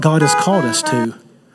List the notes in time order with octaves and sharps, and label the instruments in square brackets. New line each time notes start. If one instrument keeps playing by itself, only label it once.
[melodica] G#4 B4
E4
D#4